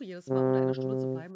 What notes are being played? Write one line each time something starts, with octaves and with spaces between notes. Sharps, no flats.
C3
C3